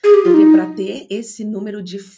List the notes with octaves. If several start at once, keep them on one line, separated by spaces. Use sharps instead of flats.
G#4
G4
F4
D#4